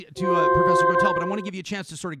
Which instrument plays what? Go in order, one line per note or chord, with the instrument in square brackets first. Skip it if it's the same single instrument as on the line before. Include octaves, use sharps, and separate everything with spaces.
[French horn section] F4 F#4 [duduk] C5